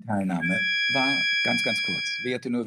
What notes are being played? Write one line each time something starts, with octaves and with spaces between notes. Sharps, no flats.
G#6 D7